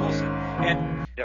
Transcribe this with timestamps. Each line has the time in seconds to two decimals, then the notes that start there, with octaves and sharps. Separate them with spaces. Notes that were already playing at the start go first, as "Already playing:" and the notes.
Already playing: G#1 G#2 D#3 C#4
0.58 D#2 C#3 E3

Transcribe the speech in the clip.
Olson, and yep.